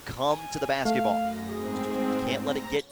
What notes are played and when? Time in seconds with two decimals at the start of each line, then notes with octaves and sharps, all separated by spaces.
0.30 G#5
0.85 A3 F5
1.18 F#2 A#6
1.50 G#2 C4 G#4
2.39 A#5 A#6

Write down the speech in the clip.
come to the basketball. Can't let it get